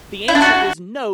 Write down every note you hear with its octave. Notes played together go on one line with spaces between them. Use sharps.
E4
D4
F#4